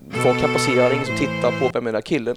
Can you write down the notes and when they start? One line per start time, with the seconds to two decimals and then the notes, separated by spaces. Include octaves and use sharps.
0.12 B2 A4
1.07 A2 E3 C5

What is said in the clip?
folk kan passera, det är ingen som tittar på vem är den där killen.